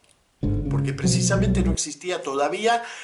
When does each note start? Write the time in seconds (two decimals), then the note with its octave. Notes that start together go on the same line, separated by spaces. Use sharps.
0.43 G1 G#2 D3
0.65 C#3
1.04 B2 F3 F#3
1.35 B1 F#3 G3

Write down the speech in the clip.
porque precisamente no existía todavía